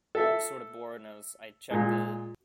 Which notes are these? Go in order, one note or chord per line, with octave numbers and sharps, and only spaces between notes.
A4 E5
A#2 G#3